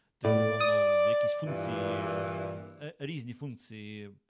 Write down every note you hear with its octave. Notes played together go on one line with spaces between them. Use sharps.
A2 D5
D#6
G2 A#2 E3